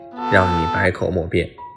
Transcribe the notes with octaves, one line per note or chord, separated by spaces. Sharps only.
B3 A4